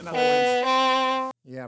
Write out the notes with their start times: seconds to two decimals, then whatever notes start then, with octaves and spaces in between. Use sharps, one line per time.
0.15 B3
0.65 C4